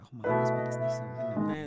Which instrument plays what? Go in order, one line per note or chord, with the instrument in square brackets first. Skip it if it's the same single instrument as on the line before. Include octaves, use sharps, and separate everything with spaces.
[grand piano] B2 A3 E4 B4 [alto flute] E5
[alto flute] D#5
E5
E5
[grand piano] D#3 G#3 [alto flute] D#5